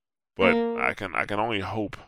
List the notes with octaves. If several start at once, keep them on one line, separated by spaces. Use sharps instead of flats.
A#3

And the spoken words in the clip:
but I can I can only hope.